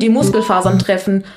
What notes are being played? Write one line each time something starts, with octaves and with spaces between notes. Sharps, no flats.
C3 G3 G4
B5
B2 F#3